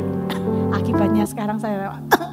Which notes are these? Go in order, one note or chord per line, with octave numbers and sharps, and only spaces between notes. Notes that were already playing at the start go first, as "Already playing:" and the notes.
Already playing: G2 F#3 G3 C4
A3
E4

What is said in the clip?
Akibatnya sekarang saya